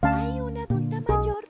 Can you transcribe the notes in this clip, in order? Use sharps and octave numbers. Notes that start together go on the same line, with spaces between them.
D2 C#4 F5 A5
A#2 D3
B1 G#4